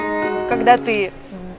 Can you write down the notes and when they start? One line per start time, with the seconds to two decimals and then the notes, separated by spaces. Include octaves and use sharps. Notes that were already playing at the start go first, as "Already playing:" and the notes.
Already playing: G#3 D#4
0.22 F#4
0.51 C#3